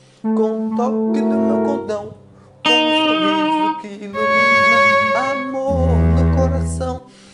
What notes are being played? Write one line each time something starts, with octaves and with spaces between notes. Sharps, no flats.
A3
A3
E4 F#4 A#4
D#4
C#5
E2